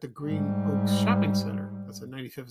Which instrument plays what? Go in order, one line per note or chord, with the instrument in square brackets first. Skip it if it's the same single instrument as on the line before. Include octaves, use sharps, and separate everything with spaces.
[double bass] G#2 G3